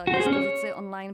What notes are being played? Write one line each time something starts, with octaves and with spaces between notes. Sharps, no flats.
F#4
C5
G#4
C#4
C#5